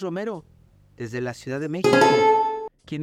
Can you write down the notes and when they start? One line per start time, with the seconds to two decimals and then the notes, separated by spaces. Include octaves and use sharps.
1.84 G#4
1.93 C#4
2.01 A4